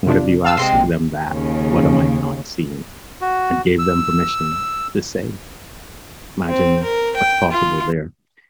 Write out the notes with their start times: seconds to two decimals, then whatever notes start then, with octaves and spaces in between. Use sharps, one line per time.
0.06 C3 F3 D4
0.44 F5 A5 E6
0.57 C3 G#3 C4 C6 C7
0.73 A#1
1.28 D#2 C#3
3.21 F#4
3.79 E6
6.47 C4
6.83 A#4
7.16 G5
7.51 F4